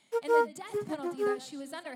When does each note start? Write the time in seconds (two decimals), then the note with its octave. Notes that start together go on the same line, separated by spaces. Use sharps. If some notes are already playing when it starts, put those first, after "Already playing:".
0.12 A#4
0.27 A#4
0.73 G#4
0.89 D#4
1.03 F4
1.19 G#4